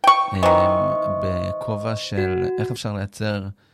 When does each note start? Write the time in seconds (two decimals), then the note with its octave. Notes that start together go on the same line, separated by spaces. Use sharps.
0.04 G5 C#6
0.43 D#3 E3 C5 D#5 C#6
2.18 F#4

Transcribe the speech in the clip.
um, בכובע של איך אפשר לייצר